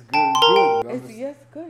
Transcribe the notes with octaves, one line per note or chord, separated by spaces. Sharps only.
G5 A5
C6
A#4 A#5
G5